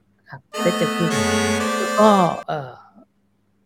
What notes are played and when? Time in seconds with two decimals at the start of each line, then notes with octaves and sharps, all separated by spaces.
0.54 A3 B3 D#5
1.10 G#3 C#5
1.60 C5 D5